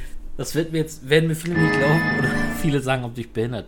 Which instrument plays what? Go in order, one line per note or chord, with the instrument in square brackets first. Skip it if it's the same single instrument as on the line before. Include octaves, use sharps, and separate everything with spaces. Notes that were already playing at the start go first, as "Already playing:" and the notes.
[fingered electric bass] D#2 G#2 [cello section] D#4 G#4 B4 [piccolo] A6
[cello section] D3 D4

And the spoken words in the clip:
Das wird mir jetzt, werden mir viele nicht glauben oder viele sagen, ob ich behindert